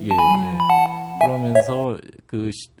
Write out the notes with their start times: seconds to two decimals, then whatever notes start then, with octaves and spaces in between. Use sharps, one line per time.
0.11 A5
0.18 G#5 B5
0.60 B5
0.70 F#5 A5
1.21 E5 G#5
1.55 C#5 E5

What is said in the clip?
예, 예. 네. 그러면서 그